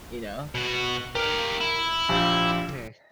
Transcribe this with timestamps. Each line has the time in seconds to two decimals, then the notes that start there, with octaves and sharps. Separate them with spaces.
0.55 B2 F#4
1.15 G4 A#4 F5
1.61 E4
2.09 A#1 F4 G4